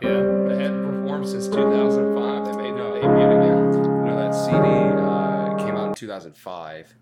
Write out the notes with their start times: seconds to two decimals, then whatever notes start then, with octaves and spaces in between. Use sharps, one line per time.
0.03 G3 C4 G4 C#5
1.52 G#3 C#4 G#4
3.02 C#3 F3 G#3 D#4
4.52 D#3 G3 C#4 G#4